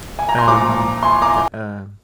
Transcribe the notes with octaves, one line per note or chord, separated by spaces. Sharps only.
G#5
A#5
C6
A#2 F3 A#5 D6
G#5 C6
A#5 D6